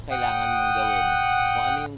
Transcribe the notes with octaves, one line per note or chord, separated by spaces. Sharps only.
F#5 G5 D#6